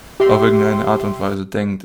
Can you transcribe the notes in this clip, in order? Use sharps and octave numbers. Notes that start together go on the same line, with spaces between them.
G4 E5 C6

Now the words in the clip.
auf irgendeine Art und Weise denkt.